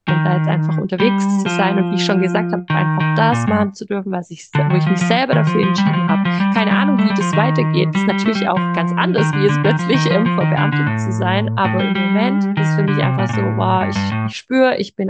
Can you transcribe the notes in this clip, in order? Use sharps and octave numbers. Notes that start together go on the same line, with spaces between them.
D#3
G3
F3
D#3
D#3
A#2
G2
D3
D#3
F3
F3
D#3
F3
F3
G3
D#3
F3
G3
F3
G3
G3
G3
A3
G3
F3
D#3
G3
G3
A3
G3
F3
D#3
D3
D3
D#3
F3
D#3
F3
F3
D#3
D3
D3
A2
A2
G3
G3
D#3
D3
C3
A#2
A#2
A2
G2
G2
A2